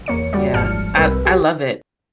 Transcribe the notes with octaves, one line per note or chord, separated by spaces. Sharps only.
E2 A#3 C#5 C#7
G3 F#4 D5
G#1 G#2 F3 A5 F6 C#7
C2 C3 G3 A#4 B4 E6
F#4 G4